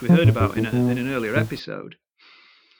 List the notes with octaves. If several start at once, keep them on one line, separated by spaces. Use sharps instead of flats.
F3
A2
G2
A2
B2
A2